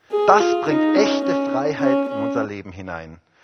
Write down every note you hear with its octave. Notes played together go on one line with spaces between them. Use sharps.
G#4
F4
D#4
C#4
C#4
C#4
C#4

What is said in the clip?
Das bringt echte Freiheit in unser Leben hinein.